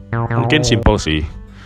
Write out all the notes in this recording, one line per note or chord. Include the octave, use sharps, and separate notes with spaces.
A#2
A#2
B2
A#2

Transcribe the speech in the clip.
mungkin simple sih.